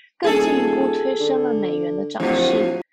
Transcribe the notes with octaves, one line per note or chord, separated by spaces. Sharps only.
D#1 G#4 A4
D3
D1 A2 F3